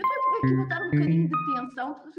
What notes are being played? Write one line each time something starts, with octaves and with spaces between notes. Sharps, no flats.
C6
C3
A6
D3
E3
D#6